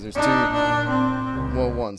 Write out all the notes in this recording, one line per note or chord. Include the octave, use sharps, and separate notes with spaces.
D4 D#4
A#2 D4
C4
C#2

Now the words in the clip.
there's two, well, one